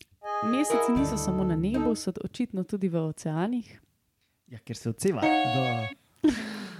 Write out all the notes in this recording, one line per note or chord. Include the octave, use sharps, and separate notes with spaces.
G#4 D#5 G#5
E4 F#4 A#4
D2 G2 D#3 A4 D5
D#4 A4
D#4 C#5 F5 F#5 C#7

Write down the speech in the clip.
meseci niso samo na nebu, so očitno tudi v oceanih. Ja, ker se odseva. Do...